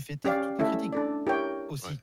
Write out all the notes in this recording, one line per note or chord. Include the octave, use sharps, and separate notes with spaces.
C#4 G4 D5 F5
A3 C#4 E4 A4 E5
D4 A4 D5
E4 G4 A#4 C#5 G5